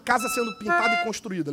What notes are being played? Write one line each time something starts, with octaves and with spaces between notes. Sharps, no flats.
E6
F4
F5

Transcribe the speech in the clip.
casa sendo pintada e construída?